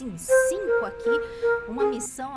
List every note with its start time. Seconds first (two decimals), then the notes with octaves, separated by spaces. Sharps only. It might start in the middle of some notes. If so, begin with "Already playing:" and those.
0.29 C5
0.67 A#4
1.04 A#4
1.42 A#4
1.79 G#4